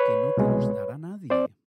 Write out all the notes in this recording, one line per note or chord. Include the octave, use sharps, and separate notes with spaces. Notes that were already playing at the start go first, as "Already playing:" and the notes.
Already playing: B4 C#5
C2 B2 G#3
C4 C5 D5